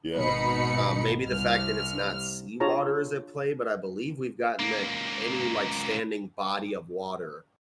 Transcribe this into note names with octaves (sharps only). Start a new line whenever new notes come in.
G#1 B2 D#4 B5 C#7
C2 F6
D4 F4 G#4 C#5 A5 A#5
C#2 A#3